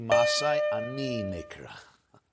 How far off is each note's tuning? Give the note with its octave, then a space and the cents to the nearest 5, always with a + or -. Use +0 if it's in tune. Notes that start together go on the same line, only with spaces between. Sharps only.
D5 +35